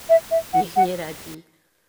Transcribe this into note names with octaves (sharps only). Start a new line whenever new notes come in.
E5
E5
F#5
F#5